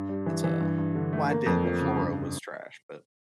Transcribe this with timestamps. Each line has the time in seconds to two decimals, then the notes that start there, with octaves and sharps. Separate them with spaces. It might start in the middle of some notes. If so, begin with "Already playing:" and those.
Already playing: G2
0.09 G3
0.26 E3
0.44 E3
0.61 G2
0.78 G2
0.95 D3
1.13 A3
1.30 A#3
1.46 F2
1.64 F3
1.80 C#3
1.98 G2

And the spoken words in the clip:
it's uh well I did. The fluoro was trash, but